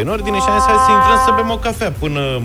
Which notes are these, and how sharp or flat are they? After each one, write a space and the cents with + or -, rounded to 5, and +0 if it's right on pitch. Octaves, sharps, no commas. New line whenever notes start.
C4 -10